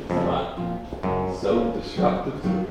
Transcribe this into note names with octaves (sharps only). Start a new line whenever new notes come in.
F2 C#3 G#3 C#4
A#2 F3 C4 F4
F#2 C#3 G#3 C#4
D#3 A#3 C#4 F4
D#3 F#3 C4 D#4
D#3 F#3 C#4 F4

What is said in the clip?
it's not so disruptive to the